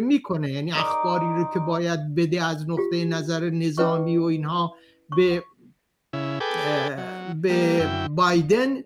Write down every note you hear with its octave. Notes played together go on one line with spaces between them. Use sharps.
D#4 D5 C6
F4 G4
C#4 E4 B4 D#5 C#6
C#6
C#3 E4
G#4 A4 B4 G5 D6
F#3
G3 A#3
F#2 E4 G5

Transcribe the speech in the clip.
می‌کنه. یعنی اخباری رو که باید بده از نقطه نظر نظامی و اینها به به بایدن